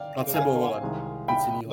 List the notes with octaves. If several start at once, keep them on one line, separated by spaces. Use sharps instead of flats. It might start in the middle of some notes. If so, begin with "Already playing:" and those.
Already playing: D5 F5 G5
F5 G#5
C2 C3 D#3 G#3 C4
G5 B5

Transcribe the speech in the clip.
A sebou, vole, nic jiného.